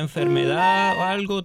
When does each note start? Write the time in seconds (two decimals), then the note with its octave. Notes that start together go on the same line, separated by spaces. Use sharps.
0.18 F4
0.59 A#5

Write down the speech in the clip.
enfermedad o algo,